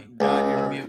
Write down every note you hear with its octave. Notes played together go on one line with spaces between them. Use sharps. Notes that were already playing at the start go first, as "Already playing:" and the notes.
C#2